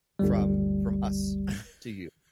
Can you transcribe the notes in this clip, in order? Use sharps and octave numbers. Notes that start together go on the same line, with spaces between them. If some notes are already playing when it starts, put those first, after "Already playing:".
G1 D2 G3